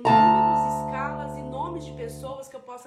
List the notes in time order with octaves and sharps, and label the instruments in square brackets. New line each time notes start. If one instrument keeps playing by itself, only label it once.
[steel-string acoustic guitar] D2 A5 A#5